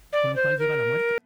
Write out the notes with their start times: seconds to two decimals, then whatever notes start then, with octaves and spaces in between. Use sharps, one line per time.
0.13 D5
0.36 C5
0.59 A#4